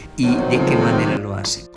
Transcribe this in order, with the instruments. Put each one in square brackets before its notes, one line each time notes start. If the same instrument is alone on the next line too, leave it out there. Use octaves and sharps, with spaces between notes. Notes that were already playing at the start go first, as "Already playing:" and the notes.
[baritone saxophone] C3 [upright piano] D#3 F#3
[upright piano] D#3 F#3
C#3 F3
F3 A3
D#3 F#3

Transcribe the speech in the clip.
y de qué manera lo hace.